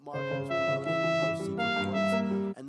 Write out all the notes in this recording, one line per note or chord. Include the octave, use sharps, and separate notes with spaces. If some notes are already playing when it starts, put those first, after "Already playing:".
C#3 C5
C#3
F3 E5
C#3
E3 E5
E3
E3
G3
A#3 F5
G2
G2 E5
A#3
G3